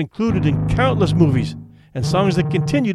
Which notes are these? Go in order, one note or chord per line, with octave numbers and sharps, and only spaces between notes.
G#2 D#3 A#3 C4
D3 E3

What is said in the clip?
included in countless movies, and songs that continue